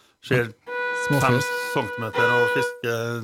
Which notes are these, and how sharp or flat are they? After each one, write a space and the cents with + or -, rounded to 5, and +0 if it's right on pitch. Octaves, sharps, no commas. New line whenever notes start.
B4 -10
B4 -20